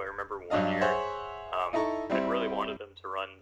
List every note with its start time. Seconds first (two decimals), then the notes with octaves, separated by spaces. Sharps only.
0.50 G2 F#3 D4 D#5 F5
0.81 G#4 C5 C#5 E5 F#5
1.73 D#4 E4 A4 A#5 C#6
2.10 G3 C4 E4